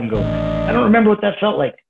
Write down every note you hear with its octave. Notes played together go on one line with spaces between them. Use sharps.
A1 A2 D#3 D4 D#5